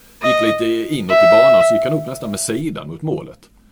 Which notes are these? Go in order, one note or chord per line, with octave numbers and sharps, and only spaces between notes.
D#5
E5